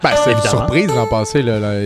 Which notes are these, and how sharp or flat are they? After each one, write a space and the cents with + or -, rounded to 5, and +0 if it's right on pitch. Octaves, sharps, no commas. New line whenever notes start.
D4 +10
A4 -5